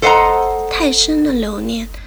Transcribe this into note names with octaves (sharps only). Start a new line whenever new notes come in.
A4 C5 D#5 F5 F#5 A#5